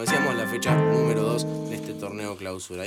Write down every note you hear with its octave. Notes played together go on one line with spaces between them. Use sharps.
G3 C4 A6
D#3 A3 C4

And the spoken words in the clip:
decíamos, la fecha número 2 de este torneo clausura.